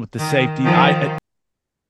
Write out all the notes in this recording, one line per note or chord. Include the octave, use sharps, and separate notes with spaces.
D#3
D#3 F3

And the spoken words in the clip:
with the safety, I uh,